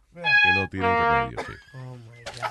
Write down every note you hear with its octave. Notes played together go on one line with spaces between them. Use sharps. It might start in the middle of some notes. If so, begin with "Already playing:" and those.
G#5
A#3